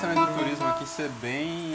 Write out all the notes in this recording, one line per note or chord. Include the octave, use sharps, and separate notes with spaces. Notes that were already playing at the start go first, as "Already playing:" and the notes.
Already playing: G2
E4
D#3
D#4
E4